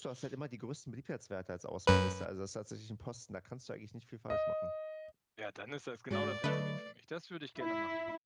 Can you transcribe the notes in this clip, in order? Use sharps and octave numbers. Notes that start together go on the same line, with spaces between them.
F#2 B4
D#5
G#2 A3 F#4 G#4 D5
D3 F#3 A3 B4 D#5
E4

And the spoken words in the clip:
du hast halt immer die größten Beliebtheitswerte als Außenminister. Also das ist tatsächlich ein Posten, da kannst du eigentlich nicht viel falsch machen. Ja, dann ist das genau das Richtige für mich. Das würde ich gerne machen.